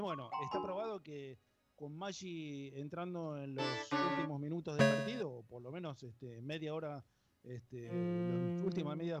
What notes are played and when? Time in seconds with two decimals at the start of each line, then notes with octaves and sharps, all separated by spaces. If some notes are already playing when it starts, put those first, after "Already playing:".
0.10 C#6 D6
0.32 F#5 G5 A#5 C6
0.51 D4 F#4 A#4 G#5 B5
3.58 D4 E4 A4
3.91 C#3 D4 C#5
4.79 C#3 A3 C#5
7.86 F3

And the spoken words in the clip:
bueno, está probado que con Maggi entrando en los últimos minutos del partido, o por lo menos este, media hora, este, los última media